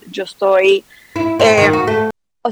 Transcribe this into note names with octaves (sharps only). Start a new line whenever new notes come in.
E4
C4
D#3
F#4
A3